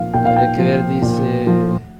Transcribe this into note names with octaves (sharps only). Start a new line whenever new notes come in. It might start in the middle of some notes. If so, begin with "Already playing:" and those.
Already playing: A#2 F3 F5
A#2 G5
F5
G5
F3
A#2
F3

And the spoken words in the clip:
Habría que ver, dice,